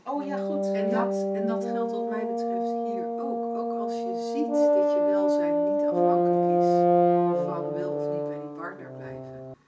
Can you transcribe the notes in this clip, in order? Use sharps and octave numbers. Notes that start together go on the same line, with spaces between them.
G3
A#3
D4
F3
D3
C3